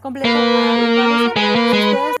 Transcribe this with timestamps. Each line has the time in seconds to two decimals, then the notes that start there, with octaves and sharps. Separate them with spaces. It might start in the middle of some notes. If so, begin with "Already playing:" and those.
0.24 A#3 B4
0.81 A#4
1.36 G#3 B4
1.55 A#3
1.73 G#3